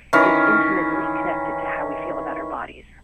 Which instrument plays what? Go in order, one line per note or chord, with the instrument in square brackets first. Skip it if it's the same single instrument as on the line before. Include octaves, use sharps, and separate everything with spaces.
[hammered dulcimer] D#3 E3 C#4